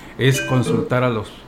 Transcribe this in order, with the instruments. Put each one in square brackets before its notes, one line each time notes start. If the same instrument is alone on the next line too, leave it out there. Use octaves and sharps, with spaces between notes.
[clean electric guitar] E4 D5 [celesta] G6 D#7 F#7
[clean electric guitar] E3 B3 C#4 [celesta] A4 A#4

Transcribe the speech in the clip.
es consultar a los